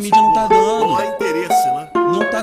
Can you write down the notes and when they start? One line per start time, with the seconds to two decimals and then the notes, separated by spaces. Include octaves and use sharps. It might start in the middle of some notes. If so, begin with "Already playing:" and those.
0.12 A5
0.50 A4
0.82 A5
0.99 C#5
1.20 A#4
1.50 F#5
1.95 F4
2.21 C#5